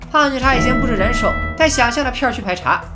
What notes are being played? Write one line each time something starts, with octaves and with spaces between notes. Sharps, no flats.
A1 D#2 E5
E5
G4